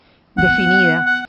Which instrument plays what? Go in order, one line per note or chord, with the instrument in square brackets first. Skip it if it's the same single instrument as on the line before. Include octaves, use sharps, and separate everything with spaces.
[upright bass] B3 [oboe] F#5
[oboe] F#5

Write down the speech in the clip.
definida,